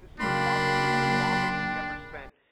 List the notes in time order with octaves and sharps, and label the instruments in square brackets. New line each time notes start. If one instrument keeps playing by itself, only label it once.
[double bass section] C#3 F#3 A#3 [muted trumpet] D4 [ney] G5 [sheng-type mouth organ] B5 C6